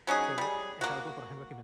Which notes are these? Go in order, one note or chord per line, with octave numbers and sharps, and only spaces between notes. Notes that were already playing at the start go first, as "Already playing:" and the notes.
F#3 C#4 D#4 G#4
G3 G#4
A#3 F#4